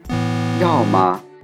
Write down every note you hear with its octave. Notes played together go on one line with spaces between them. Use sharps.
A2 E3 B3